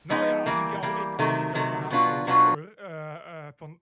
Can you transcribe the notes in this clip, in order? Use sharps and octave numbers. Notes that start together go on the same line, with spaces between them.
F3 G#3 B3 D#4
E3 G3 A#3
E3 G3 A#3
C3 D#3 F#3 A3
C3 D#3 F#3 A3
B2 F#3 B3 D4 F4
B2 F#3 B3 D4 F4